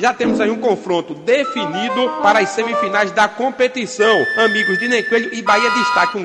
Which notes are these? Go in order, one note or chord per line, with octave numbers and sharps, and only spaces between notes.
A3 B3 C4 D#4
E6
D4
F#5
C5
D#4
D4
G5
A#3
D5
A6
B5 D#6 F6